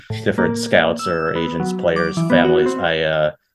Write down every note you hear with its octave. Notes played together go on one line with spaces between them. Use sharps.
A2
A#3
E6
B3
F#3
D6
E3
B3
F#4
C4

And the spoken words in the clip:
different scouts or agents players families i uh